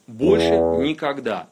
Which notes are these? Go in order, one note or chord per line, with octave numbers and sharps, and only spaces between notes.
E2